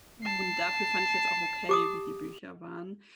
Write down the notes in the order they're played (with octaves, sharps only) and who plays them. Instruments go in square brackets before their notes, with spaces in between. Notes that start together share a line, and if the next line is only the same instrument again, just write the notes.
[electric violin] A5 C7
[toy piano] G4 D6 D#6